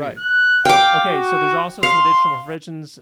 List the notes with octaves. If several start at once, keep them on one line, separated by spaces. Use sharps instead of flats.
F#6
F5 G5 D6
F#4
F5 C6